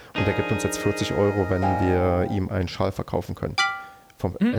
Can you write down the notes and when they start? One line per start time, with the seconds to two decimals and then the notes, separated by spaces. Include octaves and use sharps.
0.16 F3 D4 D#4 G#4 A#4 D#5
1.62 G#2 G3 F5 G5 G#5
3.58 G5 D6 F6 B6 F#7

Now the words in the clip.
Und der gibt uns jetzt 40 Euro, wenn wir ihm einen Schal verkaufen können vom hm.